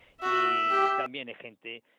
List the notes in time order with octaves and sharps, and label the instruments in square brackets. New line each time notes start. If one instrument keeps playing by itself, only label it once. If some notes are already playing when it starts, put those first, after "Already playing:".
[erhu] F#4 [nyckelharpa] E5
[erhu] G4